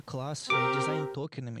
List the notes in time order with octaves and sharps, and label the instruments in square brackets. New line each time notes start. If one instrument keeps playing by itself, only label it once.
[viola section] C4 G4 A#4 [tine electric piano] D6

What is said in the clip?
классами, дизайн-токенами,